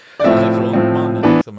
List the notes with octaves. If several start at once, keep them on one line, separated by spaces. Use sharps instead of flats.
D5
A2 F3 C4 E5
A2 F3 C4
E3 B3 D4